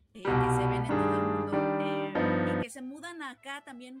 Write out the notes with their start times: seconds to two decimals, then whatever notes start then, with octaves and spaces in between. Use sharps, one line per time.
0.25 C2 B2 G3
0.89 G2 D#3 G3 D4 G#4
1.52 D#3 G3 D4 G4 D5
2.15 G2 F3 B3 D#4